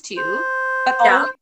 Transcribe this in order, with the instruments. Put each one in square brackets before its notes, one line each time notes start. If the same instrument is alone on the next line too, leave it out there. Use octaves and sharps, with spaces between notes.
[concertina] C5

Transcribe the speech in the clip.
two, but yeah. always